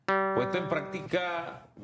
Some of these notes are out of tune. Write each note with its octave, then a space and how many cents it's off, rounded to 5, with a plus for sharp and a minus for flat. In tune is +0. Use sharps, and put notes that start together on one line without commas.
G3 -30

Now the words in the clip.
puesto en práctica